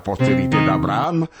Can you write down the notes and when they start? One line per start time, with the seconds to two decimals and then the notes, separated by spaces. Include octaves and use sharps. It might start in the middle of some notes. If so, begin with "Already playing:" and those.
0.19 C3 C4
0.52 D#3 D#4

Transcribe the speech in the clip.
postérité d'Abraham